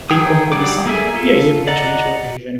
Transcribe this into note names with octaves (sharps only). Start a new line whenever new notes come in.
D#3 G#4 G5 D#6
F#3 G3 D4 D5 D6
A#3 G#4 A4 E5 G#5
F4 A4
D5 D#5 F#5 A#5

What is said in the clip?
tem como começar. E aí, evidentemente, vem o que a Regiane